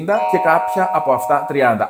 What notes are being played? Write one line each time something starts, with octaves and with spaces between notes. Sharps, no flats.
D#5 F#5 A#5